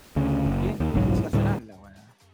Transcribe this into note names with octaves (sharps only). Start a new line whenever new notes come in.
D2 C#3
F#1
D#2
F#1 B1 G#2 F#3
D2 A2 G3